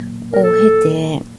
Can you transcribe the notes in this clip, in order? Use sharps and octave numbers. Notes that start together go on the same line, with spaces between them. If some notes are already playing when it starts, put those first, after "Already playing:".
Already playing: A#2 F#3 A#3
A#4
A4